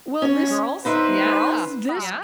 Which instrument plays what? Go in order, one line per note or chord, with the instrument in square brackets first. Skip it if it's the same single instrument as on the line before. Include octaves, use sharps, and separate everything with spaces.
[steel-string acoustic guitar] C#4 C#5
[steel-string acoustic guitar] D3 D#4 E5 [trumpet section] B4 C5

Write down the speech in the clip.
well, this Girls, Yeah. girls, This Yeah.